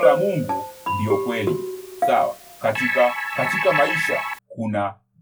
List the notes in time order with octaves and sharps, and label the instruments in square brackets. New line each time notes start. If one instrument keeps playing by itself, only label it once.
[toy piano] C5
A5
B5
G4
F#4
F5
[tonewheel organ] G#5 A5 B5 C#6 E6